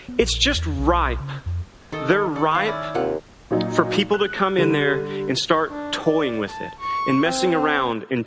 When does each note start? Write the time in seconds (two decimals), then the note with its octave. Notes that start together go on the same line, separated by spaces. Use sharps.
0.08 B3
0.20 A#1
0.55 E2
0.79 B1
1.20 C#3
1.46 F2
1.92 D#3 A4 D#5
2.36 A4 D5
2.51 F4 B4
2.66 C#4 E4 D5
2.95 D#2 C3 F4 F#5
3.51 A#2 F#3 D#4
4.14 F#6
4.58 D3 G3 D#7
5.70 D4
6.04 D5
6.48 A5
6.79 C#6
7.25 C4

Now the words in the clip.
it's just ripe. They're ripe for people to come in there and start toying with it and messing around and